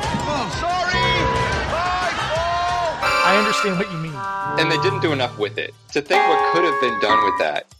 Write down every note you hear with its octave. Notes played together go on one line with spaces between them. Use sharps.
C2 B5
G2 C#4 C5 D5 E6 F6 D7
G3
D2 D3
A1
G4 G#4 C#5 A#5
B5 D6 A#6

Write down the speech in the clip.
I understand what you mean. and they didn't do enough with it. To think what could have been done with that.